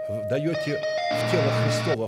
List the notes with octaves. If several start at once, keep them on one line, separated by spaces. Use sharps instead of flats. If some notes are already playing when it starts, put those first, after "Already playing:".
Already playing: D#5
D#5
D#5
F5
A#2 A3 D4 D#5
D#5